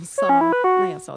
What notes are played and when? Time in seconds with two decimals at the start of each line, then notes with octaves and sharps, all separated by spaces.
0.18 C#5
0.29 C#4
0.41 E4
0.53 B4
0.64 F#4